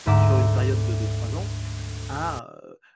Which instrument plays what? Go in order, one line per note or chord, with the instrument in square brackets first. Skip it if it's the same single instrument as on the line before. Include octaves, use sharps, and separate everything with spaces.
[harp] D2 G#2 E5 A#5 D6